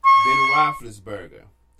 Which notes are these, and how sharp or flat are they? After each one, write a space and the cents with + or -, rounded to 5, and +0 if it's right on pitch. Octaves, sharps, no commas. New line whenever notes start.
C#6 -30